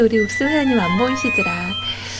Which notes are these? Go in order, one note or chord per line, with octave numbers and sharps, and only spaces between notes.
B6
B6
A5
G#5
C6
D#5
D#7
E6
G7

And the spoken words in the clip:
우리 읍소회원님 안 보이시더라.